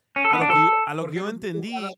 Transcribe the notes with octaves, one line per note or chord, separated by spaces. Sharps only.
C#4
A4
B3
D4
A4